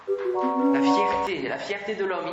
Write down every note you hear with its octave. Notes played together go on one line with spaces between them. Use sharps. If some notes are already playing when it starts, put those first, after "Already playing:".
G4 B4
F#4
D5 F#5 A#5 C#6
C4
C#4 B4
D5 F#5 A#5 C#6